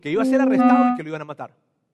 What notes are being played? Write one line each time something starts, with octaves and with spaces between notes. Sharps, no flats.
C4
B3